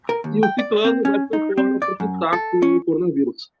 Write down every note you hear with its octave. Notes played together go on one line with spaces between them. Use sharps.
A#4
D#2
G5
D5
C4
C#4
D#4
C4
D5
F#2
A4
C#4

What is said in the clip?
E o ciclano vai ficar fora porque está com coronavírus,